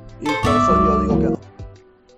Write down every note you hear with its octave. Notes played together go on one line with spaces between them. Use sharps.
A4 C5
A#1 G#2 B3 C#5 D5 E5
G1 C#2 F#3 G#3
E3 A#3